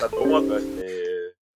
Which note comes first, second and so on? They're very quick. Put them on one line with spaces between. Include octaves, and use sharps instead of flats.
A4 C5 G4 C#4 D#4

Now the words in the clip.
pas pour moi, quoi. C'était